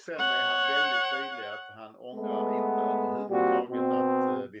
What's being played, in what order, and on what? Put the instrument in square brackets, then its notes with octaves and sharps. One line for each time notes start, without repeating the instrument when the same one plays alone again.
[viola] C#5 F#5
[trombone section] G#3 A3 B3
A#2 G3 C4 F#4
B2 C4